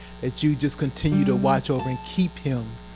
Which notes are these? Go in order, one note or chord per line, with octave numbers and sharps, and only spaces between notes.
G3
A5